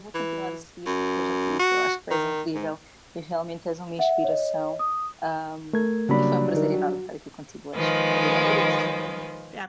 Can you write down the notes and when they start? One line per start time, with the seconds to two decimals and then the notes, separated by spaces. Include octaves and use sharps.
0.14 E3
0.86 F#2
1.59 F#4
2.11 D#3
2.55 G#2
3.99 E5 F#5
4.24 C#5 D#5
4.79 D#6
5.73 A3 A#4 G#6
6.09 C#3 F#3 G3 A#3 D4 B5
6.53 D3 D#4 A#4
6.72 F#4
7.75 D#3 F3 G#3 B4